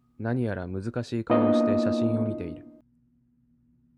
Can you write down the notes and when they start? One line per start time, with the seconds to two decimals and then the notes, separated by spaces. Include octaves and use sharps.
1.30 A#3 B3 D4 E4 F4 D#5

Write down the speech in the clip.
何やら難しい顔をして写真を見ている。